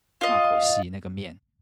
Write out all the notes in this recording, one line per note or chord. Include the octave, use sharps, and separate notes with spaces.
F4 D#5